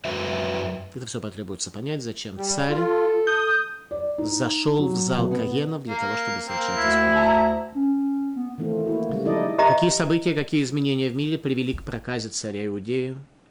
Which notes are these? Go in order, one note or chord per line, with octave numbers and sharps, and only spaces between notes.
F#2 F#4 B4 E5
G3
F4 A4
D#6 G6
D5
D#4
F#3
B2
B3
A#3
A#3 C4
D2 E4
A5 A#5
C#4
B3
D#3 E3 A3 C4 F4
A#3 E4 F#4
C#3 G3 G#3
F3 D#4 E4 A4 D5 D#5
G4 D#5 E5 A#5